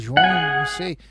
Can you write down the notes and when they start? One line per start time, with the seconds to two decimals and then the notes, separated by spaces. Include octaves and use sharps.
0.17 F#5
0.24 G#5
0.30 G#4